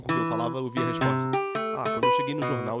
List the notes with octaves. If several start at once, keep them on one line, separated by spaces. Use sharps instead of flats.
E3
E3
C3
G4
A3
A3
B4
B2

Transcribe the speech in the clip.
com quem eu falava, eu ouvia a resposta: Ah, quando eu cheguei no jornal,